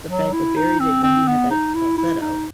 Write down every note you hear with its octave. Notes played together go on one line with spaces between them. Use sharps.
F#3
E4
D#4
C4
C4
B3
D#4
E4
E4
D#4